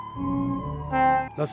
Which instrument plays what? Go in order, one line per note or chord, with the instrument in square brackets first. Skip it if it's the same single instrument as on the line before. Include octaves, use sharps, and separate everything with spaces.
[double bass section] F1 B1 C#4
D2 D3
[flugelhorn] C4